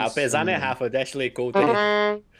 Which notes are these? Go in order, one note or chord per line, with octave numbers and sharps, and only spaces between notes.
G3
D3
A#3
G#3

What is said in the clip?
Apesar, né, Rafa, de Ashley Cole ter,